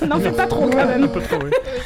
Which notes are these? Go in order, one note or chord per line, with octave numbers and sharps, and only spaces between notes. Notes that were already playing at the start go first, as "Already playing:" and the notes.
A#2
A#2
A#2
F#3
A#2
F#3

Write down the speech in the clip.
N'en fais pas trop quand même. peu trop, oui.